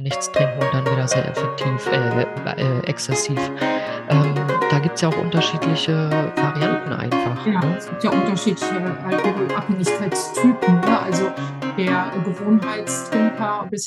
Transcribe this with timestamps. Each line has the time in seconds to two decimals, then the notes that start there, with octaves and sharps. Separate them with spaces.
0.11 F#3 C#5 F5
0.36 A#2 C5 D#5
0.61 F3 A#4 C#5
0.86 C3 A#4 C#5
1.11 F#3 C5 D#5
1.36 C#3 A#4 C#5
1.61 G#3 G#4 C5
1.86 A#2 F#4 A#4
2.11 G#3
2.37 C#3
2.61 F3
2.86 A#2
3.11 G#3 F4 G#4
3.36 C#3 C#4 F4
3.61 G#3 C4 D#4
3.87 A#2
4.11 F#3 C#4 F4
4.23 F4 G#4
4.36 C#3 F#4 A#4
4.48 G#4 C5
4.61 G#3 F#4 A#4
4.87 A#2
5.11 G#3 F4 G#4
5.36 A#2 D#4 F#4
5.62 G#3 C#4 F4
5.86 A#2
6.11 F3 D#4 F#4
6.37 C#3 D#4 F#4
6.61 F#3 D#4 F#4
6.86 C#3
7.11 D#3 C#4 F4
7.36 C3
7.61 G#3 C4
7.87 A#2
8.11 G#3 C#4 F4
8.37 A#2
8.61 G#3 D#4 F#4
8.86 C#3
9.11 F#3 D#4 F#4
9.18 A#4
9.24 F4 G#4
9.37 C#3
9.49 G#4 C5
9.62 F#3
9.86 A#2 F4 G#4
10.11 D#3 F#4 A#4
10.37 C3 G#4 C5
10.61 F#3 F#4 A#4
10.83 F#4
10.86 A#2 C#4 F4
11.12 F#3 C4 D#4
11.37 C#3
11.62 D#3 C4
11.87 C3 A#3 C#4
12.12 F#3
12.36 A#2
12.62 F3 C4
12.87 C3 C4
13.12 F#3 C4 D#4
13.37 C3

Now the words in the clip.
nichts trinken und dann wieder sehr effektiv, äh, äh, exzessiv. Ähm, da gibt's ja auch unterschiedliche Varianten einfach. Ja, ne? es gibt ja unterschiedliche Alkoholabhängigkeitstypen. Ne? Also der Gewohnheitstrinker bis